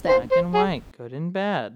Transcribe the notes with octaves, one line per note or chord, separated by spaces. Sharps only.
C5
C5
G#4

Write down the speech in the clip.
them. Black and white, good and bad.